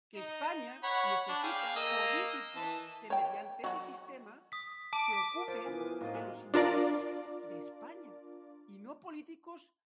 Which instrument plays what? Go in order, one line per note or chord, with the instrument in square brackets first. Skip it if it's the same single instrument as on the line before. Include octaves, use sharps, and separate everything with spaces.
[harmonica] D#4
C#5 F#5 B5
D4
G#4 F5 G5
A#3 D#5 E6
E3 A5
[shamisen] C#5 G5
F#3 F#4
[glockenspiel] D#6 B6
[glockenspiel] A5 [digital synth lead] D6
[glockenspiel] B6
[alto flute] A#4
[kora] F4 [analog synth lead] C5
[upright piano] E3 F3 B3 [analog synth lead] G#5
[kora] A2 F4 D#5 [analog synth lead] A#3 [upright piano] C4 D#4 F#4
[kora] G#3
[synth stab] D4 F4 A#4 D5